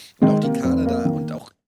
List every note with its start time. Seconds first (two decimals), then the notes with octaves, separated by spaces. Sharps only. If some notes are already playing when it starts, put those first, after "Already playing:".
0.22 D#3 G#3
0.43 C3 A#3
0.64 F1 C4
0.85 F2 A#3
1.05 D#3